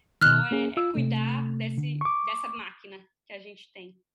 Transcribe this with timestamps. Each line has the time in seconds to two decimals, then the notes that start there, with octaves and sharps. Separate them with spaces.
0.21 B2 D#3 F6 F#6
0.51 A#3 C#4 G#4
0.77 F4 E6
0.95 C3 A3
1.78 D3
2.01 C#6 D6